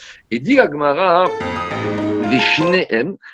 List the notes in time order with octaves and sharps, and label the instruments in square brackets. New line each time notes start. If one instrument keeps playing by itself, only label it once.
[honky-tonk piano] A4
F2
D#6
A1
G#2
D#4
G#3
F4
A5
C5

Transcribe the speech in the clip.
Et dit Agmara, Veshneem,